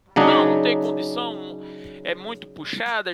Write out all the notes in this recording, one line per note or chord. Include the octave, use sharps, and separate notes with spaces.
C#3 F#3 D4 D#4